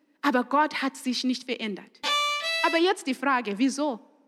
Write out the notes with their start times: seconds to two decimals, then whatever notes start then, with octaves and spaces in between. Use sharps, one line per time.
2.04 D5
2.42 E5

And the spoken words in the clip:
Aber Gott hat sich nicht verändert. Aber jetzt die Frage, wieso?